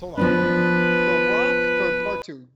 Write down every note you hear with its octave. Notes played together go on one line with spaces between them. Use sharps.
F3 B3 D4 B4